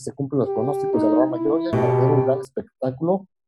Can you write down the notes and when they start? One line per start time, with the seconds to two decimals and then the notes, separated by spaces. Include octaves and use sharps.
0.45 G4
0.93 D#4
1.31 E4
1.73 B2 G4